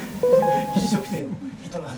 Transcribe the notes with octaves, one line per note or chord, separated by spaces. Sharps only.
B4
C5
G#5